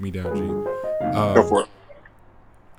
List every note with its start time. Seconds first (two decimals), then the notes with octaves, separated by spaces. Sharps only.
0.25 B4
0.30 G2 D3 F3 G#4
0.48 G#4
0.66 C5
0.83 D#5
1.00 F1 D#2 D#3 F5
1.18 D#5
1.35 G#4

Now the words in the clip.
me down G. Um, Go for it.